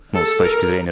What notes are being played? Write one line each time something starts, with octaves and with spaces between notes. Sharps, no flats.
A4
A#4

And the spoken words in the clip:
ну, с точки зрения